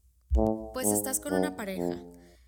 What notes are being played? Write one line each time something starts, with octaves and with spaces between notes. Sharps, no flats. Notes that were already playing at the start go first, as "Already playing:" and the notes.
A2
G#2
F#2
F2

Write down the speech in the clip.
pues estás con una pareja